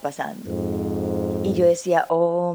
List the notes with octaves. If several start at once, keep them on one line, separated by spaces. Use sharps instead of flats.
F2 G#2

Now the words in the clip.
pasando. Y yo decía, oh